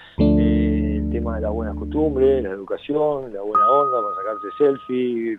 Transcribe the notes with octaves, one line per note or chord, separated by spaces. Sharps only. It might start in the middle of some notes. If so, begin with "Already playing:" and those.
D2 F3 A3 D4
D#6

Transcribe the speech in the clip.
eh, el tema de las buenas costumbres, la educación, la buena onda para sacarse selfie,